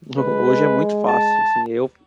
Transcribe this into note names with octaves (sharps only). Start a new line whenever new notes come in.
G#3 B4
A5